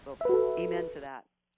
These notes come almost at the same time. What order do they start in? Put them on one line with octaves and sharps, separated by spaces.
E5 B4 F#4 A4